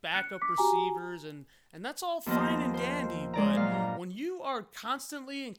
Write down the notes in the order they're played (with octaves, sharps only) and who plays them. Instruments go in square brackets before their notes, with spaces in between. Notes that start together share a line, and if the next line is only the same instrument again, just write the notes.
[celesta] F#6 C#7
D6 B6
F#4 G4 G#5 A#5
[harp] D#2 F3 B3 F4 C5 D#5
C5
G#3 D5 A#5
A#2 F#3 F5
G2 A#5